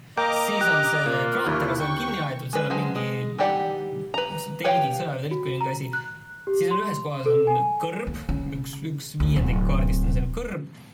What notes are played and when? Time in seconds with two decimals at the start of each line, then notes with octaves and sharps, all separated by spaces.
0.17 A#3 A#4 D#5 G5 A#5 D6
0.61 G4 F#6
1.06 A#2 A#3 F4
1.47 D#2 E4
1.80 G5 C#6
2.53 G#3 B4
2.70 F3 F#3 G#3
2.96 G#3
3.38 E3 D#4 G4 D5 F#5
4.14 B4 A#5
4.64 G4 B4 C#5 F5 G5
5.31 F#4
5.61 A#5
5.93 F#6
6.47 G4
6.71 C6
7.26 A4
7.47 G#5
8.07 D#2
8.29 C#3
9.20 D2
9.36 D1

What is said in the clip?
siis on see kraater, see on kinni aetud, seal on mingi telgi, sõjaväetelk või mingi asi siis on ühes kohas on kõrb, üks, üks viiendik kaardist on selline kõrb